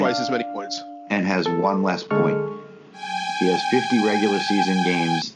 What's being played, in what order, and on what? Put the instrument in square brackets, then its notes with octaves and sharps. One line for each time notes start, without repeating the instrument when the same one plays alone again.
[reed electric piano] D4 F5
A4
D3 G#3 A4 C#6 F6
[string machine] G5 G#5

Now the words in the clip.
twice as many points. and has one less point. He has 50 regular season games.